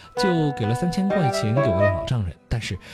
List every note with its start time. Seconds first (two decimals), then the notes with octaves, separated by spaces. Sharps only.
0.16 B3 B4
0.63 B3
1.10 G3 D#5
1.22 G5
1.33 E5
1.56 E4 C#5
1.79 D#5